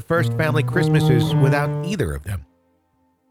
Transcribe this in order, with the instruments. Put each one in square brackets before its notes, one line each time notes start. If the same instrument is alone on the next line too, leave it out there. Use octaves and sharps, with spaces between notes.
[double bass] A#2
B2
D#3
D#3
D3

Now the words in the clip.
first family Christmases without either of them.